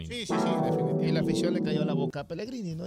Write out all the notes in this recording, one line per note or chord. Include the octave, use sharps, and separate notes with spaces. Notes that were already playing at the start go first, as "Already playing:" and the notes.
D#3 E3 F#3 G3 A3 B3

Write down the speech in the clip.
Y, Sí, sí, sí, definitivamente. Y la afición le cayó la boca a Pellegrini, ¿no?